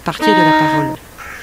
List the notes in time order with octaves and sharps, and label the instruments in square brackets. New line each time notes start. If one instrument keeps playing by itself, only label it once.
[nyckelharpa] D#4